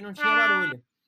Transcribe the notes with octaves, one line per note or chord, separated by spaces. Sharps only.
D4